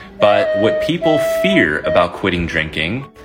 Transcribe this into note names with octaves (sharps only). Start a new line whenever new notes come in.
D#5
E5
D#5
E5
D#5